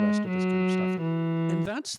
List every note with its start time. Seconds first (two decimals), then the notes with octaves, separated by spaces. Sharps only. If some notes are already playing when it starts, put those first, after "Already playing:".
Already playing: G#3
0.28 F#3
1.02 E3